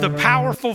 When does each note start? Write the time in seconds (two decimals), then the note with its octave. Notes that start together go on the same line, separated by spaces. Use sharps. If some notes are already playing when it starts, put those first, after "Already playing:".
Already playing: D3